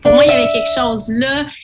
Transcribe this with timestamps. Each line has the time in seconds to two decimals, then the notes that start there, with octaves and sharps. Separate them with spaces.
0.05 D4
0.29 E5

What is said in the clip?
Pour moi, il y avait quelque chose là